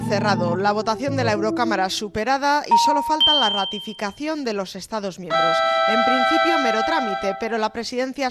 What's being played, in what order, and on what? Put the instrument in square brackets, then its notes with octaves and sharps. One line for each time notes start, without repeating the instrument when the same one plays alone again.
[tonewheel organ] A#2 D#3 G#3 A#3 A5
G4
A2 E3 C#5
E4
[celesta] A#5
G7
[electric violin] E5 G5